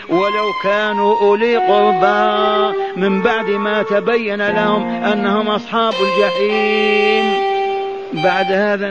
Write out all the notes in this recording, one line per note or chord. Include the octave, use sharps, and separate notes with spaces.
C6
A#5
F#4
G4
A4 A#4 C#6
F3 A#3
C5
G4
G5